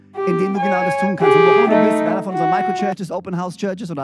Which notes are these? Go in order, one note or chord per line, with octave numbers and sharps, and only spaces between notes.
G4
C#5 G#5
G4 G#4
A3 D#4
F#4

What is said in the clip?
in dem du genau das tun kannst. Und wo auch immer du bist, in einer von unseren Micro-Churches, Open House Churches oder